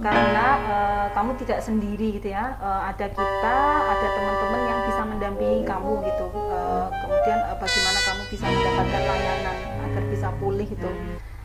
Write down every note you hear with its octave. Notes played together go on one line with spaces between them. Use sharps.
A#2 G#3 F4 D5 G#5
G4 D5 B5
G#2
E2
C#4
D#5
G#4
F#2
G5
D5
F5
B4
C2 B2 E4 A#4 D#5 B5
G#4 B4 C#5 D#5 E5 G5
G#2 C#3
F3 G#3